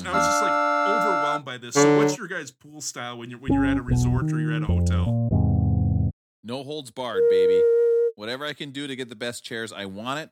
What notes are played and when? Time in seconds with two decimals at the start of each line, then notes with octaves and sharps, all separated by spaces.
0.13 D4 F5 E6
1.76 D3 F#3
3.48 G1 D3 C#4
3.88 E1 B1 B2
4.21 D#3
4.69 F2
5.06 A#2
5.31 E2 G#2 C3
7.15 A#4